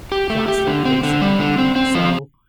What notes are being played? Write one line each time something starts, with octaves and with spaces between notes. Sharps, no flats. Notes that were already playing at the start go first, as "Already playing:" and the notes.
G4
A3
G4
D3
C4
D3
G3
D3
C4
C4
F3